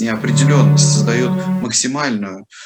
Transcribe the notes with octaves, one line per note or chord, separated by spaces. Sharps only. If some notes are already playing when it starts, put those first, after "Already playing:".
D3 F#3
F#3